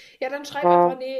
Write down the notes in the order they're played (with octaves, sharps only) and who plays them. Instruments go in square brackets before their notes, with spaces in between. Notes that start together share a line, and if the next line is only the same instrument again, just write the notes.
[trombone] F3